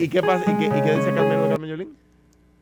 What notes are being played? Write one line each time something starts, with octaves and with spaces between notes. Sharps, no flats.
G#4
G#3
C#3
C#4
G#4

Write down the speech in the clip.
¿y qué pasa? ¿Y qué, y qué decía Carmelo de Carmen Yolín?